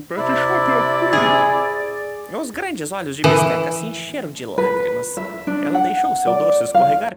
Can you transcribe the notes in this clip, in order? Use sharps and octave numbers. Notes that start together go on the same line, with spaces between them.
C3 E4 D5
G#4
E3
B4
E5
D4
F#5
D5
F5